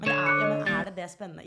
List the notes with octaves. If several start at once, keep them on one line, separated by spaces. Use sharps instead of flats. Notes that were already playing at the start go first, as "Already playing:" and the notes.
D3 C#5 G#6 E7
D6 F#6 C#7
D#5
D#2 G3 A6